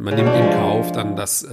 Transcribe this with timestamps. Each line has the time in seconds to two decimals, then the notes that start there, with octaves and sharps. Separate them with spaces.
0.11 C#3
0.19 B2
0.26 D4
0.34 F3
0.42 G#3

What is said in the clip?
man nimmt in Kauf dann, dass,